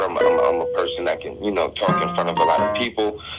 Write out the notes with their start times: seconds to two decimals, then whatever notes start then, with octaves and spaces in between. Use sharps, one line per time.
0.21 B4
1.88 F3
2.37 A#5
2.58 G#2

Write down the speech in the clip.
I'm I'm, I'm a person that can you know talk in front of a lot of people.